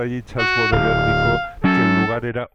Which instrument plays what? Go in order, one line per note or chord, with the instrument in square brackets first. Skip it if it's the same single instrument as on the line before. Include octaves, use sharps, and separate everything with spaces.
[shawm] F#4
[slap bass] D1 [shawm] F5
[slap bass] F#3 C#4 [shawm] A4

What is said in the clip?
allí Charles Baudelaire dijo que el lugar era